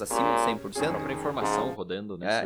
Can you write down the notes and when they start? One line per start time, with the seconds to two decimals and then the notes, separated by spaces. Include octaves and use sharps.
0.10 A#2 G#3 C#4 G4 C#5
0.75 F2 D#3 G#3 C#4 G#4
1.41 G#2 C#3 F3 G#3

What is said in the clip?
acima de 100%... A própria informação rodando, né?